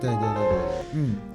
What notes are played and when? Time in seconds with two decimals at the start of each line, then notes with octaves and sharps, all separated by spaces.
0.08 G#4
0.23 A4
0.36 C5
0.50 F#3 C#5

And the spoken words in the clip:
对对对对对，嗯。